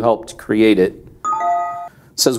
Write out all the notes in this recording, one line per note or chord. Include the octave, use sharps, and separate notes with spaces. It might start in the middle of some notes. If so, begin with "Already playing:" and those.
D#6
A5
F5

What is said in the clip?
helped create it says